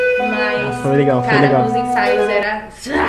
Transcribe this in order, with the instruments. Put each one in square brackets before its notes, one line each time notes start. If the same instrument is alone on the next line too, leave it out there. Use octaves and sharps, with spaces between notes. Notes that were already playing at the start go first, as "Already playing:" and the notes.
Already playing: [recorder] B4
[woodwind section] B3
[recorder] B4
[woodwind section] G#3 [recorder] G#4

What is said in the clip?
Mas, Ah, foi legal, foi cara, legal. nos ensaios era